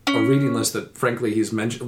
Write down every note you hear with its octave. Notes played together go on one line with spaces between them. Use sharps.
C#4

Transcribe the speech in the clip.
a reading list that, frankly, he's mentioned.